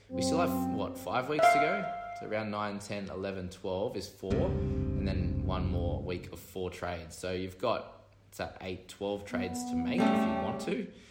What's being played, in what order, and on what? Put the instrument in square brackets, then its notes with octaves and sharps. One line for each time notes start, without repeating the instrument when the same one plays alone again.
[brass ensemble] F#2 C4
[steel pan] E5 F5
[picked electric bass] F1 C#2 G2 C3
[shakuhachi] B3
[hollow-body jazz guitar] G3 A3 C#4 [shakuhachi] G5